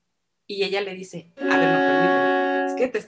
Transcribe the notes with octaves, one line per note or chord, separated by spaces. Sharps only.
C#4 F#4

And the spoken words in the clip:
Y ella le dice, a ver, no, permíteme, es que